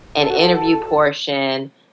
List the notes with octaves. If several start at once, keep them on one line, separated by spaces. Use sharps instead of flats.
A4
F#4
A4